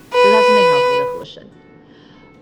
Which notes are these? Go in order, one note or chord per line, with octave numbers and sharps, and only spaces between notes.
B4